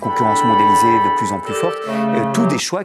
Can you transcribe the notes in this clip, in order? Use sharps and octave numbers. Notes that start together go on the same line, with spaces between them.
E2 D3 D4 A4 G5 B5
G3 G4 A4 A#4
C#3 A3
E3 F#3 G4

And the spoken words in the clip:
concurrence mondialisée de plus en plus forte, tous des choix